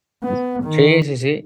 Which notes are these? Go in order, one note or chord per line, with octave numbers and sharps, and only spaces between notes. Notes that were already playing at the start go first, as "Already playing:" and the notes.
B3
D#3